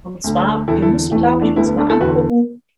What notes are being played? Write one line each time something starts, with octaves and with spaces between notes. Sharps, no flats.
D2 D3
E2 D3 E4 A4
E4 A4
E2 E3 A3
B3
A3 D4
D2 D3 B3 E4
B3
A3 D4
E4 A4
E2 D3 F#4 B4